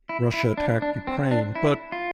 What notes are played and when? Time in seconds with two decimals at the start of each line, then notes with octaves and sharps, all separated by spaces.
0.09 E4
0.34 E4
0.58 D4
0.82 D4
1.07 C4
1.31 D4
1.55 E4
1.92 F4